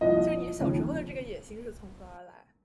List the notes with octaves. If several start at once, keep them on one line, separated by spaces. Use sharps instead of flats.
C2 A#2 F3 D#5
D#2 C#3 F3